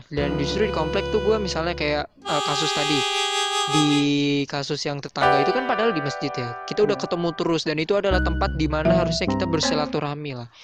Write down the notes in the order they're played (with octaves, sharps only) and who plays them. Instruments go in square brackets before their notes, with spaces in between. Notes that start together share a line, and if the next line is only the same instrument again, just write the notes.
[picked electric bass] C#2 F3 [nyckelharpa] B4
[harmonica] G4 G#4
[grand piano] G4 B4 D5 E5 F#5
[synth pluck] C2 F#6 [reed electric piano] G3 D#4
[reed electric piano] C#2
[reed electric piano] A#2 E3 F#3 [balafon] E5
[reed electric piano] G2 C4 A#5
[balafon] A#3 C4 C#5 [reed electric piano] C5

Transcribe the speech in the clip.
Dan Mhm. justru di komplek tuh gue misalnya kayak eh, kasus tadi di kasus yang tetangga itu kan padahal di masjid ya kita udah Iya. ketemu terus dan itu adalah tempat di mana harusnya kita bersilaturahmi lah